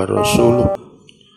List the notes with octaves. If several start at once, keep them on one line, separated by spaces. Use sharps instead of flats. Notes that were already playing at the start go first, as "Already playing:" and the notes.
G#3
G3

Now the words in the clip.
wa rasuluh.